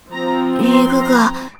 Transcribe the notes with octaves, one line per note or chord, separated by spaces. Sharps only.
F3 C4 A#5
C6
A#5